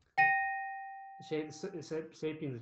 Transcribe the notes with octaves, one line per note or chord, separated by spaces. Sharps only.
G5 A#6 D#7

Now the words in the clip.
Şey, Sa- Sa- Sapiens